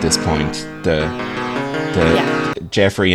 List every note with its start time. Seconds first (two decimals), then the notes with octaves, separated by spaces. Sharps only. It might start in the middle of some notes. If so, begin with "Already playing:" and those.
Already playing: G#2 B2 G#3 B3
0.10 D#3
0.28 D#3
1.00 B2
1.19 G#2
1.37 B2
1.56 C#3
1.74 D#3
2.01 B2
2.09 C#3
2.27 D#3